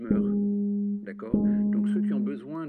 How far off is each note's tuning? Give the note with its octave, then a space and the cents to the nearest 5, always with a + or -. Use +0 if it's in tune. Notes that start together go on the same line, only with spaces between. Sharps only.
G#3 -35
G#3 -5